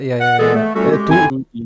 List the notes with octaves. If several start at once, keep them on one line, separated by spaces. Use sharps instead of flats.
F#5
E3 G#3 B3 G#4 A4
A3
G3 A3 C#4 F4 F#4 A4
G#3 G4
F#2 C4 E4 A4 G#5